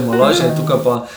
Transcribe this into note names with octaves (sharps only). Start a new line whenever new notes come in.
F#4
G#3
F4
E3
D#3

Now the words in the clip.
malo lažje, tukaj pa